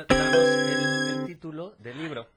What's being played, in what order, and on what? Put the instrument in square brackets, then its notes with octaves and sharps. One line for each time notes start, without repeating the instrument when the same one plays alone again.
[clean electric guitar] D3 C4 G4 [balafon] C5 [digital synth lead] G#6
[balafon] B4